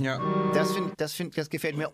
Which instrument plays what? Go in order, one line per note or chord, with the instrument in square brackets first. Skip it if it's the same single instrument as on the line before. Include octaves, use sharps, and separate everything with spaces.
[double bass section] D#3 G3 [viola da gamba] F#3 [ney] C#6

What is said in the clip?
Ja. Das finde das find, das gefällt mir.